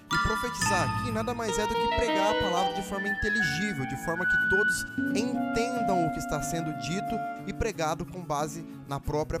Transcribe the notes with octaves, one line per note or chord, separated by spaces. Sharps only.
B5 D6 F6 A6
A#1 G#2 A5 D#6 A6
A#4
A#4
E5
D#4
B4
G5
A6
G#6
F#5
G5
G#6
F#6
B3 C#4
F5